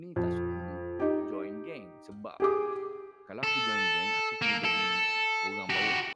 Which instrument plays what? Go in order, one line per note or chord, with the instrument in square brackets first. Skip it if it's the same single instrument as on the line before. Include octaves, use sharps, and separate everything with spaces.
[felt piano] F2
D#4 G4
G4 G#4 D6
[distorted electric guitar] A4
A#3
A4
F#4 G4